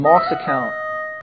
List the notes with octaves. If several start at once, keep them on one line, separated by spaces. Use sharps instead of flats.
D#5
E5
F#5
D#5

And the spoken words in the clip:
Mark's account.